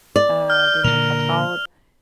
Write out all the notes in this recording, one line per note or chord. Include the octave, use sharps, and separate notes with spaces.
D5
F6 G6
A#2 D3 A#4 F7